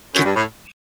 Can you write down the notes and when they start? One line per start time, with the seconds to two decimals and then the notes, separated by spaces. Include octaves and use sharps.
0.15 F#2
0.25 G2
0.36 A2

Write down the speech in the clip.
คิด